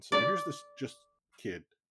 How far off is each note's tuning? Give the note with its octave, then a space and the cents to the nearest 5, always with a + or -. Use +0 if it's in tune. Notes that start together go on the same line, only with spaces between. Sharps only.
D5 -15